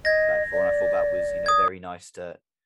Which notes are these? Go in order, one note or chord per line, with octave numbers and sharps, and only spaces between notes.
D#5 G#6 A#6
D5
D#6 G#6